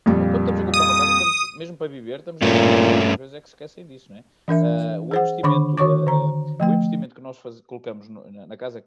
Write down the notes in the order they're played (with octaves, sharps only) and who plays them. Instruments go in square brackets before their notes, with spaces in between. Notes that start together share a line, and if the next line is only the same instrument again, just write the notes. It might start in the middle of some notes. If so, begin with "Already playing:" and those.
[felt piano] F2 A#2 G3
[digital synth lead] D#6
[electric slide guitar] G2 A3 C#4 [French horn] A#2
[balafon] E3 D4 A#4 E5
G#4 C5 F#5
D3 D#3 D4 B5 C#6 D6
D#3 F#4 C#5 C#6 D6
D3 A#5
F3 A3 G5